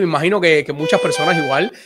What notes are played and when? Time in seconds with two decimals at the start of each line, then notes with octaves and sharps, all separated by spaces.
0.81 B4
1.16 G5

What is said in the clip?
Me imagino que, que muchas personas igual.